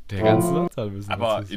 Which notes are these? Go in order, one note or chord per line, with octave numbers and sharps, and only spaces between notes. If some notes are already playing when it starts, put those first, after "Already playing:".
A2 F3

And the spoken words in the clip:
der ganze Satz war ein bisschen Aber rassistisch.